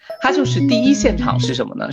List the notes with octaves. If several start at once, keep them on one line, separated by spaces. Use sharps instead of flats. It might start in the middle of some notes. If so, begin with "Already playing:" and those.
E5
F#4
B2
C#4
D#5
G#3
G#1
B3
B2
A#4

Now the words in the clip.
它就是第一现场是什么呢？